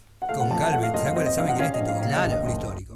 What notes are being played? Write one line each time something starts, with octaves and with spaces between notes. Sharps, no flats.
F#5
A3 F5
F#5
F2 A5
A5
A3 F#5
F5
F#1 D#5
F5
C4 D#5
D#5
A#1 F5
F#5
C#4 F5
D#5
A#1
F5
A#3 F5
D#5
D#2
D#5
F#1 D#5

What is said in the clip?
Con La- Calvet, ¿se acuerdan? ¿Saben quién es Tito Con Claro. Calvet? Un histórico.